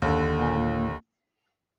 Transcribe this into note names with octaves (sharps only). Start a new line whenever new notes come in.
D#2 D3